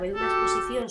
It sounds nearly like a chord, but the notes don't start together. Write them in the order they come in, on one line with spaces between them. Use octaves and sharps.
A4 F#4 G4